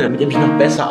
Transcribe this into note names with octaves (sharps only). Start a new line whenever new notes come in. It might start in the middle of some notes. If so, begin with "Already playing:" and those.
Already playing: F#3 C4 D#4
D#3 A#3 D#4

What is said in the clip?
damit ihr mich noch besser